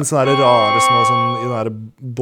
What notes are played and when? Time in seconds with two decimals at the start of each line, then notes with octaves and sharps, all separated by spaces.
0.23 C4 C#6